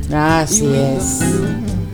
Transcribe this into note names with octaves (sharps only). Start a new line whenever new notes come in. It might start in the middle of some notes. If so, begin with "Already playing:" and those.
C3 A#3 G#4
E3 C4 F#4 G#4
D4